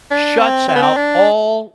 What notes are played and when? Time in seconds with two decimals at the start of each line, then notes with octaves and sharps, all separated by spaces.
0.11 D4
0.39 C4
0.68 C4
0.75 B3
0.82 C4
0.97 D4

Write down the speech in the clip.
shuts out all